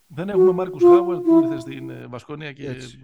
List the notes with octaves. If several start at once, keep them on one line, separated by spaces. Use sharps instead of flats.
F#4
F4
E4